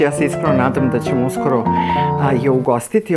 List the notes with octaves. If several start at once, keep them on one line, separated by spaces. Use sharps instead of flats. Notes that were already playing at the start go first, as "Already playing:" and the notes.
Already playing: D3
D5
F3
E5
G2 D#5
D5
D#3 D5
F#3 E5
A#3 F5
F2 A#5
A5
A#5
D3
G3